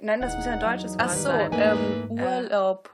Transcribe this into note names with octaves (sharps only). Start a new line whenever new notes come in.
D#1 E2 D#4 F#5
F#3
G#2 D#3 G3 B4
A3 A#3 B4 G#5